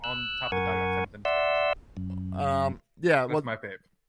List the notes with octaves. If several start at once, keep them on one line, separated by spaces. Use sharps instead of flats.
E6 F#6
F#2 A#4 F#5 G#5 C#6
D5 E5 F#5 C6 E6
F#2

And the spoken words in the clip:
on top of the dugout seventh inning stretch. Um, yeah, That's well, my fave.